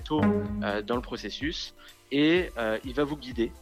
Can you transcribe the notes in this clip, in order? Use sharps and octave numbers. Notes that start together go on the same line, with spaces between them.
G2 G#3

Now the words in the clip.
tôt euh, dans le processus et euh, il va vous guider.